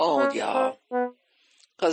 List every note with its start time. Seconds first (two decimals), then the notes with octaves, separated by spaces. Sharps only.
0.17 C#4
0.54 C4
0.92 B3